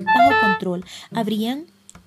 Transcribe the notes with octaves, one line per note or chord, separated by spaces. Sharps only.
A5
F5
A4